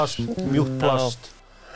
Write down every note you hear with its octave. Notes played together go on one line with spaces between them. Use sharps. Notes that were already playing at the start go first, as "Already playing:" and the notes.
A#2
A#3
F#3
C#3
C3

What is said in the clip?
Hartplast, mjúkt plast